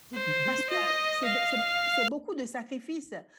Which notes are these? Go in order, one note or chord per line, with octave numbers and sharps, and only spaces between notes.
C5
D#5
F5